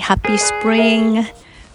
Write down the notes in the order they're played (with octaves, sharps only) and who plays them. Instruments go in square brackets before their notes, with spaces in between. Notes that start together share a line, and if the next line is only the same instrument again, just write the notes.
[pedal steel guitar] G#4 [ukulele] A#4 C5
[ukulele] B4 D5
A#4 E5 F5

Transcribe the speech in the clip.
ハッピースプリング。